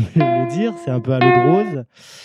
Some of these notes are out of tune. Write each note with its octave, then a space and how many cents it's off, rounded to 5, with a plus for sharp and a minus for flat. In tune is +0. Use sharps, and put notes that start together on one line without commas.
F4 -35
F4 +45